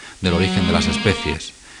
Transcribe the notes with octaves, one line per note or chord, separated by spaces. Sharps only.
F#3
G#3
A#3
A#3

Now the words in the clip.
del origen de las especies.